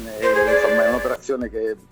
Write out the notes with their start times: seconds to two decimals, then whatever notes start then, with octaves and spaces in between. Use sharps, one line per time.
0.23 C5
0.34 G#4
0.46 D5